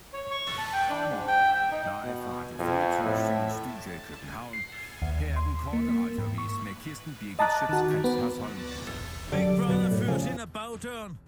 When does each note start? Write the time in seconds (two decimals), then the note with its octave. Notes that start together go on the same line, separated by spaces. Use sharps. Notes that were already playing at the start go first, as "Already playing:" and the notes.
0.13 C#5
0.31 C#6
0.58 A5
0.73 G5
0.89 D4
1.09 G#2
1.28 G5
1.55 G5
1.71 D#4
2.03 B2
2.59 F2
3.03 A2
4.53 C7
5.02 D#2
5.36 C6
5.73 A#3
5.89 A#3
6.18 G#2
6.38 C#6
7.39 D#5 A5 A#5 D6 F#6 A6
7.69 D#3 F#4
8.04 B3
9.32 F#2 D3 G3 A4 D5 D6
9.68 F#2 B2 B4 D5 F#5
9.91 A2
10.08 C#3 F3 G#4